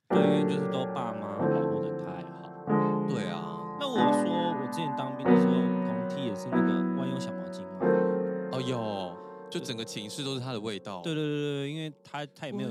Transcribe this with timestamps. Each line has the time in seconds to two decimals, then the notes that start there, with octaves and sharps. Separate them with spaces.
0.10 A#2 F#3 A3 D4 G4
1.39 D3 F3 A3 C4 E4
2.67 D3 F3 G#3
3.95 B2 G#3 B3 D4
5.25 C3 D#3 F#3 B3
6.52 F#3 B3 E4
7.80 D#3 F#3 A3 C4 F4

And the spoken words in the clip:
对，因为就是都爸妈保护的太好。对啊，那我说我之前当兵的时候，同梯也是那个万用小毛巾吗？哦有，就整个寝室都是它的味道。对对对对，因为他他也没有。